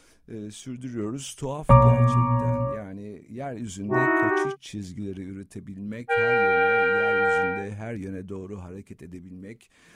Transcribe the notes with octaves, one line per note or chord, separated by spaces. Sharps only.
A#1 B2 C#5 A#5 D6
C3 D#4 F#4
E4
G4
A#4 G5